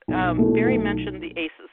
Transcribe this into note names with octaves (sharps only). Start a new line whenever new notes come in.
B1
B2 A3 E4
B1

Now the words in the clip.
um, Barry mentioned the ACEs